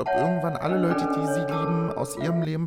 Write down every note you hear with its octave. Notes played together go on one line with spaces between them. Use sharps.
C#5 E5 F#5 A5
D4 A#4 D#5
C#4 G4 A4 B4 D5 G#5
C#5
G4 A4 A#4 A5 D6
F4 E5